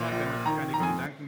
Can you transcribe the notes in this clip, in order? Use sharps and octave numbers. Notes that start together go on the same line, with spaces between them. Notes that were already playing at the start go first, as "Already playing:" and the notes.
Already playing: A#2
A#1
D#3 A#5
A#5
F2 G#5